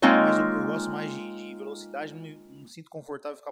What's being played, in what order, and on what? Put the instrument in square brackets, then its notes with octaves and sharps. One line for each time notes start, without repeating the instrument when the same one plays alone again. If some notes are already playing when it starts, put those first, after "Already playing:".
[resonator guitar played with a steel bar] G#3 A#3 C4 D#4 F4 C#5